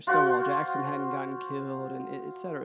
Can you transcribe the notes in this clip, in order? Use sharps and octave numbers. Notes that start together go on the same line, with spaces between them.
F4 F#4 C5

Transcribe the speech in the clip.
Stonewall Jackson hadn't gotten killed and et cetera,